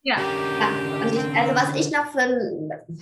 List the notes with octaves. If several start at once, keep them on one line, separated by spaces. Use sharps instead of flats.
D3 C#4 G4 A#4
C4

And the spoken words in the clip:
Ja. Ja, und ich, also was ich noch für ein